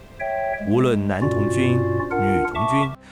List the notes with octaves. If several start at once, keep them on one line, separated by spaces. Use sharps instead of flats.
C#5 E5 G5
G#3
G2 B2 C#4 F4 F#4 D5
D4 F4 A#4 F#5
E5 A5 C#6 D6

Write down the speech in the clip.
无论男童军、女童军，